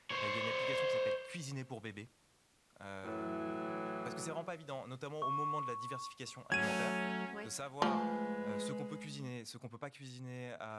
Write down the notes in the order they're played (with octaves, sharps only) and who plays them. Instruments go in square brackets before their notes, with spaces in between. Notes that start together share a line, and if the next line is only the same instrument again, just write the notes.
[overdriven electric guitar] C5 C#5
[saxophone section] A2 E3 F#3
[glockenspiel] C#6
[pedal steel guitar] F#3 A3 [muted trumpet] C#4 [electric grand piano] G#6 D#7
[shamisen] F3 [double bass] G#3 [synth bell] A3 G#5 [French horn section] B4